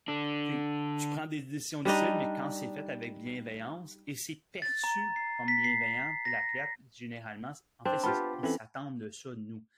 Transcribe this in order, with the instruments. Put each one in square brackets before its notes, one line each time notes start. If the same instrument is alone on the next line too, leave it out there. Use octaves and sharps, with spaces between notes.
[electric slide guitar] D3 D4
[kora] G3 D4 D#4 D#5
[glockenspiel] A6
A#5
C7
B6
C7
A#6
[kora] C4 D4
[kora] B3 F4 G4 [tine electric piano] B4 A5 B5
[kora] E3 [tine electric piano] C4 C#4 A4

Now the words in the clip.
tu prends des décisions difficiles, mais quand c'est fait avec bienveillance et c'est perçu comme bienveillant, puis l'athlète, généralement, en fait, ils s'attendent de ça de nous.